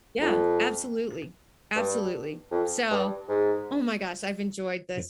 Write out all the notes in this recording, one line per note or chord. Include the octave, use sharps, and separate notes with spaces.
F2
G2
F2
G2
G#2